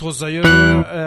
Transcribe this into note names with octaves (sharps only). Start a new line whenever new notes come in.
E2 E3 F#6